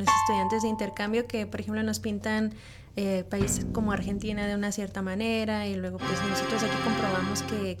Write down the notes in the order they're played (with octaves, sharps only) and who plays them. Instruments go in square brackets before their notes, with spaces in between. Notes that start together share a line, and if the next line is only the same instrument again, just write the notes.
[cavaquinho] A5 C6 C#6
[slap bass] F#1 B1 G#2 B2
[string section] C#3 F3 C4 G4 G#6